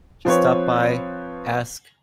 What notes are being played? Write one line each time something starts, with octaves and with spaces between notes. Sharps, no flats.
F3 C4 B4 C#5